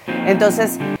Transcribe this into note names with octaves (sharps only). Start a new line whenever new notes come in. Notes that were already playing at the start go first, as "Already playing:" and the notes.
A#2 F3 C4 D#4
D3 G3